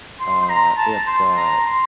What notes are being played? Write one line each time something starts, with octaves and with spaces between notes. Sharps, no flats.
C6
C6
A#5
A5
C6
A#5
C6